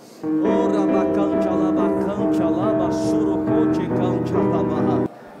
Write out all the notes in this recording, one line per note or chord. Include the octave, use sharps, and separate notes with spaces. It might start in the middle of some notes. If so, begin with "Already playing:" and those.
D#3
G3 C4 E4
D#3
G3 C4 E4
D#3
G3 C4 E4
D#3
G3 C4 E4
C2
C3 D#3 A3
C2
C3 D#3 A3
C2
C3 D#3 A3
C2
C3 D#3 A3
E2
B2 G3 D#4
E2
B2 G3 D#4
E2
B2 G3 D#4